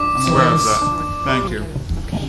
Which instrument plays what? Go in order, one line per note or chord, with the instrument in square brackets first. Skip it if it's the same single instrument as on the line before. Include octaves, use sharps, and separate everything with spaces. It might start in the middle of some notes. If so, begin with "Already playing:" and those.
Already playing: [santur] D4 [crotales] D6
[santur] D4
D4
G3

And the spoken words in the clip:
I'm aware of that. Thank you.